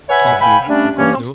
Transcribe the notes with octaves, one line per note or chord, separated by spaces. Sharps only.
B4 C#5 E5 F#5 G#5 B5
F5 G5 G#5 B5
G3 A3 C#4 D4
G2 E3 A#3 C#4